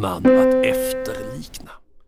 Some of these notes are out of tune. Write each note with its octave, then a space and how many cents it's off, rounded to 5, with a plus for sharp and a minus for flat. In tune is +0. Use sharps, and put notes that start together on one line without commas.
C4 -20